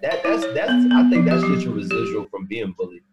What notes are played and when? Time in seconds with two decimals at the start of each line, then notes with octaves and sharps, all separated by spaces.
0.11 C5
0.25 E4
0.42 C#5
0.68 B3
0.91 B3
1.15 F3
1.31 G4
1.43 F#3
1.91 G4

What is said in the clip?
That that's that's I think that's just a residual from being bullied.